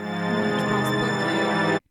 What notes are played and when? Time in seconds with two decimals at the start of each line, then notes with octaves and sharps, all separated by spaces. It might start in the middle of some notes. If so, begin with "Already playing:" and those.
Already playing: G#2 F3 G#3 A6
0.26 E2 C3 D#3 G#3 A6
0.72 G#2 E3 G3